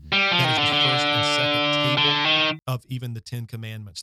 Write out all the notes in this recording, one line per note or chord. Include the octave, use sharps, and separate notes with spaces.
G3
F3
D#3
D3
D3
D3
D#3